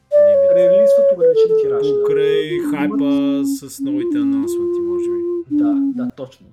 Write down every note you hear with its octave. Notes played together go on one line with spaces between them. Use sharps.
D5
C#5
B4
A4
A4
G#4
F4
D4
D4
C#4
C#4
D4
F4
D4
C#4
F4
D4
C#4
B3